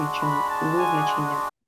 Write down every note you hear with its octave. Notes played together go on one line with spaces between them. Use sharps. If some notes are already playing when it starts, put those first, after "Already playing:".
Already playing: G#3 D4 F#4
B5
A5
G#5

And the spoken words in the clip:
визначення